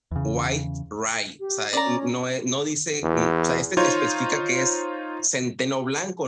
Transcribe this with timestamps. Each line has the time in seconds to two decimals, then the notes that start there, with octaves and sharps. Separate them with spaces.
0.11 E2 C#3
1.40 G4
1.73 C#4 D5 A#5
3.03 E2
3.77 D#4 F4 C5 C#5